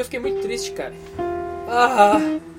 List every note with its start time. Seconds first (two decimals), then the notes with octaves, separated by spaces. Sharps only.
0.24 G4
1.19 F4
2.13 D#4